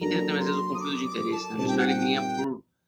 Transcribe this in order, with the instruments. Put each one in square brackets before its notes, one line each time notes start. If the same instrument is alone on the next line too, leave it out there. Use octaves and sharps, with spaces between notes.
[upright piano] F#3 A#3 D4 F#4 A4 [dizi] A#5
[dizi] C6
D#6
D6
D6
A5
[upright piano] A#2 G3 C4 D#4 G4 [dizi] A5
[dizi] G5
F#5
G5